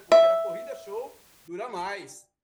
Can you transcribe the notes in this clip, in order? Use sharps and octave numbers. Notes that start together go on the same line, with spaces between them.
E5